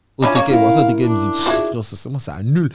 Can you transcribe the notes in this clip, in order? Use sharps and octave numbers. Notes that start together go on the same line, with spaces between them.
C#4 D4 E4 F4
A#3 C#4 C#5
E4 A#4 F5
D4
F4 F#4 G#4 D5 E5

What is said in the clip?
OTK il voit ça, OTK il me dit, frère, ça, c'est moi, ça annule.